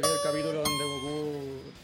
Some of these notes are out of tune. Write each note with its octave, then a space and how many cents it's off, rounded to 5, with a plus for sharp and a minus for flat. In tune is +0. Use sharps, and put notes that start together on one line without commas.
D5 -40
C6 +30